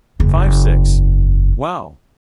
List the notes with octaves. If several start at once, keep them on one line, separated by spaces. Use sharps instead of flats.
F#1 E2